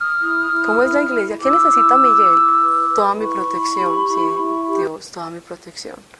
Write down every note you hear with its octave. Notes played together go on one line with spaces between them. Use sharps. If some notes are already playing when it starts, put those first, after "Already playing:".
Already playing: D#6 F6
E4
E4
E4
E4
E4 D6 E6
E4
E4
E4
B4
B4
E4 B5 C#6
E4
G4
E4
E4
G4